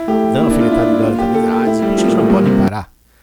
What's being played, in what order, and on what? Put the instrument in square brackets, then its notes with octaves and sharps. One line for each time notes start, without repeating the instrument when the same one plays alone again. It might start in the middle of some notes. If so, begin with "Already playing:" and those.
Already playing: [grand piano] E4
[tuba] A3 [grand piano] G4
[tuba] A#3 [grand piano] E4
[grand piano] D4
F4
[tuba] A#3 [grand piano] E4
[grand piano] D4
E4
[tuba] A#3 [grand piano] F4
[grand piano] G4
A4
G4
[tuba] A3 [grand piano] E4
[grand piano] G3
F3
A#2
A2
[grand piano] A#2 [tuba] G3
[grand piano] C3